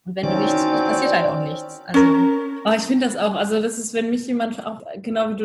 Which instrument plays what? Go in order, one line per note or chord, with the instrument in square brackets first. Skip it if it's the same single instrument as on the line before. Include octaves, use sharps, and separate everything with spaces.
[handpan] D#3 [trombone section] E3 F#3 C4 [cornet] C#4 [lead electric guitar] D5
[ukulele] C#4 A#4